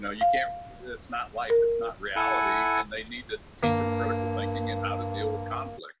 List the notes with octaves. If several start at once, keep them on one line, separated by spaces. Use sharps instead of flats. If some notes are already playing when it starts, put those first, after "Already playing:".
F5
A#4
E4 A4 F#5 G#5
G2 A#3